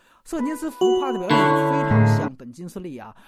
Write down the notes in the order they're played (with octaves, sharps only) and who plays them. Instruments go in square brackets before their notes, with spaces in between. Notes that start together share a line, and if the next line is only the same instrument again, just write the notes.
[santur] B4
[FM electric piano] F#4
[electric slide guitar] D3 [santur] A3 C#4 E4 [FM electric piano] B5
[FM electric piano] A2 [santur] G#3 A#3